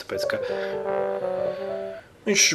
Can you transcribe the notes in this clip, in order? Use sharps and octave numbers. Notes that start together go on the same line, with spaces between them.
D5
C#5
C5
B4
G3 A#4
A4
G3 C5
B4
F#3 C5
D5
C#5
G3
E5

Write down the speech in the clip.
Tāpēc, ka viņš